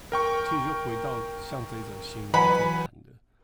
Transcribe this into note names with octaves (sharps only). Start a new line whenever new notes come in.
A#4 G5 C#6
E3 F#3 B4 F#5 G#5 B5